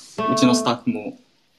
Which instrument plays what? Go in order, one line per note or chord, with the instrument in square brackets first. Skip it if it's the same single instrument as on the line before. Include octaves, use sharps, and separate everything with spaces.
[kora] A3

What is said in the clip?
うちのスタッフも